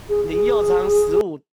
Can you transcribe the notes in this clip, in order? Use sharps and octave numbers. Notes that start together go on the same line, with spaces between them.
G#4
G#4